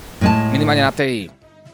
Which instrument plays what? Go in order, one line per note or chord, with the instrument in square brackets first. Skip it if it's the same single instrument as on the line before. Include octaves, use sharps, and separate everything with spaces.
[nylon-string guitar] A2 G#3 A5